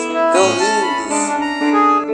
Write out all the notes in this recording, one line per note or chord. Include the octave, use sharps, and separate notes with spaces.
E4
A2
A5
B5
G#3
D4
A#5
G#4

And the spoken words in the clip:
tão lindos,